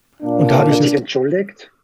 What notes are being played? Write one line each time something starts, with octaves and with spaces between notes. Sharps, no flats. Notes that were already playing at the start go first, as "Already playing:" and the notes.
A#2 A#3 D4